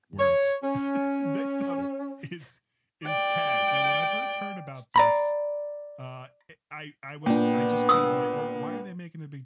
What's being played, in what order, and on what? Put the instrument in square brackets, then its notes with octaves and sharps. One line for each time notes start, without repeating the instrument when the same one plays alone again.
[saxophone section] C#5
C#4
[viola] D5 G5
[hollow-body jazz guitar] D5 A#5 B5
[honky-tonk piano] A#2 [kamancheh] B3 [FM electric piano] D4 G5
[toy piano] D#6 E6